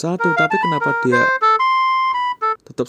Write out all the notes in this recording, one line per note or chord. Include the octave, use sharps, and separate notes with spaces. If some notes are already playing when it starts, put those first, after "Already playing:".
A#4
F5
A5
B5
A#4
C5
A4
C6
B5
A4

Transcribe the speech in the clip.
satu, tapi kenapa dia tetap